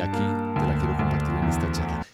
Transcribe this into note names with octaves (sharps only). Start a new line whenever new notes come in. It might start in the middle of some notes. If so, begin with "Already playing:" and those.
Already playing: G2 A5
A#3
D2
D2
E2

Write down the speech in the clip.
aquí te la quiero compartir en esta charla.